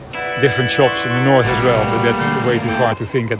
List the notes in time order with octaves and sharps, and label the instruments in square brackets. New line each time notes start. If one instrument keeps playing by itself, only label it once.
[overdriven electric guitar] E4 [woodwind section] B4 D5 F#5
[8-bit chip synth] C6 C#6
[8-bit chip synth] G#1 B2 [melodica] G3 [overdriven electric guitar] A3 A#3
[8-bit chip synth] A#2 D3 C7
[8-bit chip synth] E4 A4 [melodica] G5